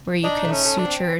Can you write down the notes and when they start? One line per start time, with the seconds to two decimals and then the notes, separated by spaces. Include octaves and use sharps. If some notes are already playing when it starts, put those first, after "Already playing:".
0.24 D4 D#4
0.45 A3
0.52 C#4
0.65 A3
0.78 D4
0.85 C4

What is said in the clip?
where you can suture